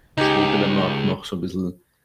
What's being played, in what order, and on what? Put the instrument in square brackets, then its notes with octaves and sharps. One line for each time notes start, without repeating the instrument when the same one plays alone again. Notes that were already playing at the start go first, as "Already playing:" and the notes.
[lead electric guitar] C#2 [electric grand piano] D#4 G4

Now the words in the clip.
später werden wir auch noch so ein bisschen